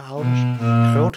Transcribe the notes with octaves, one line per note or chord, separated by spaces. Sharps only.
B2
A#2